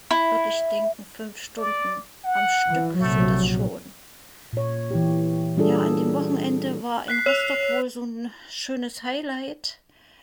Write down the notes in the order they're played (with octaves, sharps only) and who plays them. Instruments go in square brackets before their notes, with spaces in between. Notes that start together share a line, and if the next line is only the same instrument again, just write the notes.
[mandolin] E4
[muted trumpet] D5
F#5
[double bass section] E3
[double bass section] A#1 C3 F#3 [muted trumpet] A3
[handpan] A#2 C#5
E3 E4 G4
G3 D4 F4 G#4 A4
[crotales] F#6 B6 C7
[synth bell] C#5 [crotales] E6 B6 F7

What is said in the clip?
würde ich denken, fünf Stunden am Stück sind das schon. Ja, an dem Wochenende war in Rostock wohl so ein schönes Highlight.